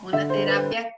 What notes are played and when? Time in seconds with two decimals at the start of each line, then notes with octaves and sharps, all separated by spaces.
0.13 D3 E5
0.30 C5
0.35 G3
0.47 B4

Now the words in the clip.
una terapia